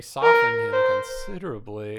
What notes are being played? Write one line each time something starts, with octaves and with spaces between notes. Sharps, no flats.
A#4
C5